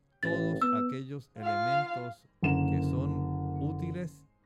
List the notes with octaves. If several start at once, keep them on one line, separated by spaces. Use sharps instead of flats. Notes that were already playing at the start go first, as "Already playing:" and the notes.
A1 A6
B3 E6
F4 F5
F#1 D3 A#3 E7